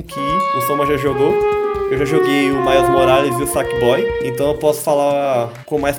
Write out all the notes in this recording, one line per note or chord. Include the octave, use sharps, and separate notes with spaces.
C#5
G#4
G4
F#4
F4
A#4